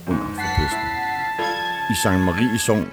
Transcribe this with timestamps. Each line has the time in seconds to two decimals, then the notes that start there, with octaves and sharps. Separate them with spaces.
0.07 D2 G#2
0.38 F#5 A5 B6 C7
0.71 E4
1.38 G3 F4 A4 G#6